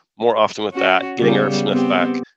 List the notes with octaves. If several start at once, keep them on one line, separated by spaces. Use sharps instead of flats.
C#4 F#4
C#3 G3 B3
B3 C4 G4